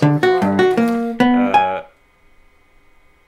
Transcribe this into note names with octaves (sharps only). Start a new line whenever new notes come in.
D3
F#4
G2
F#4
A#3
B3
G#5